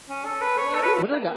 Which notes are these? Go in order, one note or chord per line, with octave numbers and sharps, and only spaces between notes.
C#4
A4
B4
C#5
A4
B4